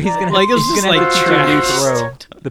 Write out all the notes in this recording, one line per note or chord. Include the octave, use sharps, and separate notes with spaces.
D5 A#5
C6
F4 F#4 C5 E6
A#4 C#5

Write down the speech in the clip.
he's gonna like it was just like have to teach you a new throw, the